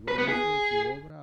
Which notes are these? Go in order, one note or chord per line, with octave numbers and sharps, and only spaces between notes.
B4
B3
G#4